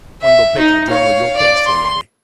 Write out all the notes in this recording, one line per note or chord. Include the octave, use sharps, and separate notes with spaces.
E5
D#4
C#5 F5
D5
C6